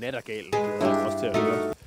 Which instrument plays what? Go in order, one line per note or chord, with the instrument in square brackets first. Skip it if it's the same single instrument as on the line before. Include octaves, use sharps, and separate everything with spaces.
[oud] G#3 [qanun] B4
[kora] G2 E4 [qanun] D4 G4
[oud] A3 [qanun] D#4 F#4 A#4 [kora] E5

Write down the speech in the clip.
Nattergalen glæder jeg mig også til at høre.